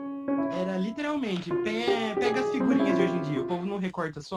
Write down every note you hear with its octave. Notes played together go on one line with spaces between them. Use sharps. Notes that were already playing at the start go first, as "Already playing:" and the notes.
Already playing: C#4
C#4
E4
F4
G4
G4
G#4
C4
C#4
E4
F4
G4
F4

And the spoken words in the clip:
era literalmente, pe- pega as figurinhas de hoje em dia, o povo não recorta só